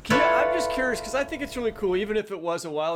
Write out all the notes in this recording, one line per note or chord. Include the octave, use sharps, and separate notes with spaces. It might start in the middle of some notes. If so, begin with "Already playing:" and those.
E4 F4 A4 B4 C#5 D5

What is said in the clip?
Can you? I'm just curious because I think it's really cool, even if it was a while